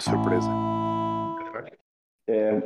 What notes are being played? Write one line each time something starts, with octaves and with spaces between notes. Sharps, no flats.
A1 E4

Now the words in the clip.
surpresa? É,